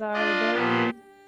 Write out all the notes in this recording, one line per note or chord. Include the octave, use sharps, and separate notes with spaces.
D4 F4 D5 D#5
A#2 F3 B3 G4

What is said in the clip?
are very